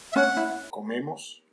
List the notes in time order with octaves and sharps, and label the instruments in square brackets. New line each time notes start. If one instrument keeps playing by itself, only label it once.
[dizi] E5
[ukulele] C#4 [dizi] F#5
[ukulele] E4